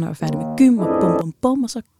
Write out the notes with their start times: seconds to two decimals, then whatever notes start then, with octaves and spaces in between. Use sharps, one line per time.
0.20 D#2
0.79 A1 F2 D4 E4 G#4 D#5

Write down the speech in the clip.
når jeg var færdig med gym, og bum, bum, bum, og så